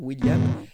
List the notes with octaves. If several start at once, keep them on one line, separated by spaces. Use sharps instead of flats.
G2 A#2 D#3 B3